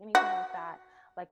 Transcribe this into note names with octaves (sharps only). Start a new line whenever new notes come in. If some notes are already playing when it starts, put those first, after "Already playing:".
F#4